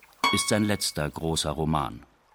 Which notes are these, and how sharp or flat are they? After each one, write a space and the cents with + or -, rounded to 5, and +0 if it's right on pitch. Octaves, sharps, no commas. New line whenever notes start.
C#6 +0